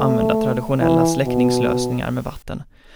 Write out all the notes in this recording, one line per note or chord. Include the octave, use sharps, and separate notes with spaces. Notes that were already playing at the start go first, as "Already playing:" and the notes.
Already playing: A3
E3
B2